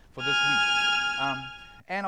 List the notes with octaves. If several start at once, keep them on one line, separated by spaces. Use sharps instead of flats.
G#5 F6